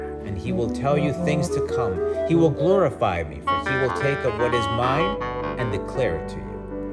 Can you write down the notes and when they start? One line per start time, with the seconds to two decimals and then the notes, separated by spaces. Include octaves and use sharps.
0.46 F#3
0.63 B3
0.88 F3
1.17 F3
1.49 G#4
1.69 A#4
1.97 G#4
2.15 E5
2.31 C#3
2.56 C#5
3.48 C#4
3.66 G3
3.88 F2
4.00 G3
4.27 G#3
4.38 D#3
4.52 C#4
4.82 F#2
5.00 C#4
5.21 B2
5.42 D2
5.58 C3